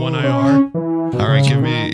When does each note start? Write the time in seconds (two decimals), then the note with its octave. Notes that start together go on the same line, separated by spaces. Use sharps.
0.24 C#4
0.74 E3
1.13 B2
1.28 C#3
1.62 D#3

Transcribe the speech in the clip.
one IR? All right, give me